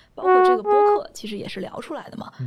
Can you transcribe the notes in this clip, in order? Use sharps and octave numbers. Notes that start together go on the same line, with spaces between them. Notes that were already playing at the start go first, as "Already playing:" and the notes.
F#4
G#4